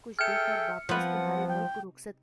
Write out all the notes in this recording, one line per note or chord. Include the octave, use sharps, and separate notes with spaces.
G#4 A4 E5 G5 F6 C#7
F3 B3 C4 B4 F#5
G5